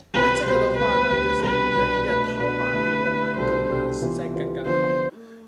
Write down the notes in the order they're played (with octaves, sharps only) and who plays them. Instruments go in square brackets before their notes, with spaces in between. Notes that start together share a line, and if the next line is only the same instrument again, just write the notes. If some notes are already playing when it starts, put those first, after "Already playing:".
[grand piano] C2 B2 G3 C4 F4 [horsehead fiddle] B4
[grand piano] C2 B2 G3 C4 F4 [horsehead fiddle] C5
[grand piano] D2 C3 G3 B3 [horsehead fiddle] B4
[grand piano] D2 C3 G3 B3
[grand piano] C2 B2 G3 D4 [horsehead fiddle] B4
[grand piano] C2 B2 G3 D4
[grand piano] B2 A3 D4 [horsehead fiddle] B4
[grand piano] B2 A3 D4 [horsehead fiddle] B4
[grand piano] D3 A3 E4 G4
D3 A3 E4 G4
[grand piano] C2 B2 G3 D4 A4 [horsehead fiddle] C5
[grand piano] C2 B2 G3 D4 A4
C3 E3 B3 F4
C3 E3 B3 F4
[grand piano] D3 F3 B3 F4 [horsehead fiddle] C5